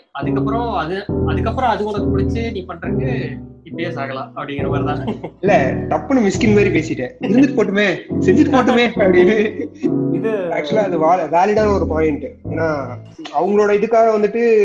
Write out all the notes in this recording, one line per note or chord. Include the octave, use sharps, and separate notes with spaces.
D2 C#3 G3
E1 E2 D3 G3
E1 E2 C#3 G3
C#2 B2 G3
B2 A3 E4 B4
B1 A2 E3 G3 C#4
E1 E2 D3 F#3
B1 A2 E3
C#3 F#3 B3
F#2 C#3 E3 B3 F#4
G1 G2 F#3 C#4 E4
C#3 E3 B3 F#4
D3 F#3 C#4 G4
E1 E2 B2 G3 C#4
A1 A2 E3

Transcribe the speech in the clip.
அதுக்கப்புறம் அது அதுக்கப்புறம் அது உனக்கு பிடிச்சு நீ பண்றதுக்கு இப்பயே சாகலாம் அப்படிங்கிற மாதிரிதான் இல்ல டப்புன்னு மிஸ்கின் மாதிரி பேசிட்டேன். இருந்துட்டு போட்டுமே செஞ்சுட்டு போட்டுமே அப்படின்னு. இது ஆக்சுவலா அது வேலிடான ஒரு பாயிண்ட் ஏன்னா அவங்களோட இதுக்காக வந்துட்டு